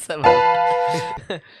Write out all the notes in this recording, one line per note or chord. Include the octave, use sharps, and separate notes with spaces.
B4 F5 A5